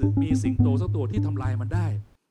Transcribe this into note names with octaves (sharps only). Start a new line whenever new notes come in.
G#2 D4
C#4
G#2 C4
C4
G#2 B3
G#2
G#2 D4
G#2
G#2